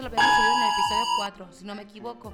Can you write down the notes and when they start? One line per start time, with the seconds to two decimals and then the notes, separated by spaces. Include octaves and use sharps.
0.18 G#5 A#5 B5 G#6